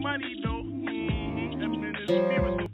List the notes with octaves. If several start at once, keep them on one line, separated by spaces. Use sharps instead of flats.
D#2
D#4
F3 G3 C#5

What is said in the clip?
money though? Mm-hmm. I'm in the spirit, so